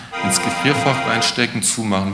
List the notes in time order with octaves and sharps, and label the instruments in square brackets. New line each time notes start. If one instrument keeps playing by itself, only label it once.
[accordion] F2 A#4 F5 G5 B5 D#6